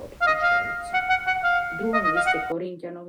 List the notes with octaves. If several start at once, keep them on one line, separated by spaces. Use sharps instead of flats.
F5
D#5
F5
F#5
F#5
F#5
F5
D#5
D#5
F5
F#5